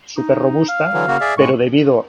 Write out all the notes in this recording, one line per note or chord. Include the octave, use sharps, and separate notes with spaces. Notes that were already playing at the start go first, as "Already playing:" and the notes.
D#4
F5
D3 E3 F#3
C#3 A#3 F#4
G#4 D5 E5
A2 G#3 C#6